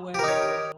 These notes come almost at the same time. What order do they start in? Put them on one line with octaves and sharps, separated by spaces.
G4 A#4 D#4 C#5